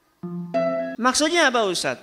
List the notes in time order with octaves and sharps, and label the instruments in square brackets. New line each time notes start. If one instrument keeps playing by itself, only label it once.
[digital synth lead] F3
[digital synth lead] C4 [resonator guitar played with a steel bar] E5
[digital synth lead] G#6